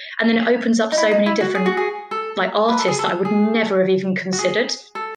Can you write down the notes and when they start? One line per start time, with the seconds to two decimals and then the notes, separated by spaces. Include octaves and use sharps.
0.92 D#4
0.98 E4
1.11 D#4
1.26 E4
1.41 F#4
1.55 G#4
1.66 F#4
1.77 G#4
2.11 A4
2.69 B4
2.78 A4
2.88 G#4
2.99 A4
3.25 G#4
4.33 F#4
4.39 G#4
4.95 A4